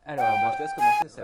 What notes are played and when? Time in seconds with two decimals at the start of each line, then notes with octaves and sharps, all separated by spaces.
0.18 F#5
0.21 G5
0.80 G#5